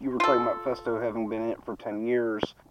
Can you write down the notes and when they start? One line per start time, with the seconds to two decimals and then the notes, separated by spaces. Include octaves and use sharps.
0.20 F4 A4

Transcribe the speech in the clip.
You were talking about Festo having been in it for 10 years.